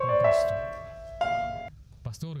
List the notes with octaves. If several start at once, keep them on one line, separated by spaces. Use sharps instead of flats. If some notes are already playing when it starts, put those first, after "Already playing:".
Already playing: C5 C#5
D5
E5
F5